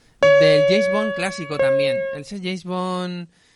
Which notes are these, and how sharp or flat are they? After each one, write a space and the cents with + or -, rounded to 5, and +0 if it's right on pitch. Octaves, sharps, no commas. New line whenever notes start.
C#5 +20
C#5 -45